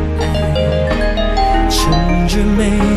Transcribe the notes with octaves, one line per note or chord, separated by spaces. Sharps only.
G#5
D#5
C5
D#5
A6
G#6
E5
G5
E4
C6
F5
D7